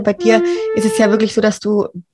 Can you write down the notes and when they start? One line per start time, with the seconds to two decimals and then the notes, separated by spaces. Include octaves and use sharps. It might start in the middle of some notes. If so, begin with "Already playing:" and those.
0.19 F4
0.55 A4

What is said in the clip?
Bei dir ist es ja wirklich so, dass du